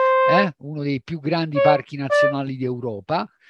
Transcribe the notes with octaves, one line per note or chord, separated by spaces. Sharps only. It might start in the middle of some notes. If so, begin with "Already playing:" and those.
Already playing: C5
C#5
D5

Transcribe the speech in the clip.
eh? uno dei più grandi parchi nazionali d'Europa